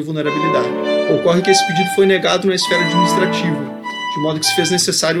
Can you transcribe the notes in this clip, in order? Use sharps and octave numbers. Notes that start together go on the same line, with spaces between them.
F#3 A3 D4 C5
D5
G5
E3 A3 D4 B5
B5
G5